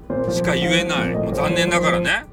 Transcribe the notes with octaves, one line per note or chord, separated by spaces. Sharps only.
A#2 C5
F3
F3
F3 F5
F3
A#2
A2 D#5
F3 C5
F3 C5
F3 C5
F3